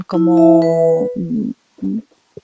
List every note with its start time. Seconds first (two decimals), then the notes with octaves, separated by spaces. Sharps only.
0.14 E4
0.37 E5
0.62 B4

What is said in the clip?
cómo, mm,